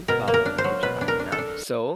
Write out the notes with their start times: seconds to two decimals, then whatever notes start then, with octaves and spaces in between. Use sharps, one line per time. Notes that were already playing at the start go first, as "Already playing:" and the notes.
0.08 B2 A#4
0.28 A#3
0.34 A#4
0.46 D4
0.58 C5
0.64 F#3
0.83 B2 B4
1.01 D4
1.08 A#4
1.19 D4
1.32 A4
1.38 D4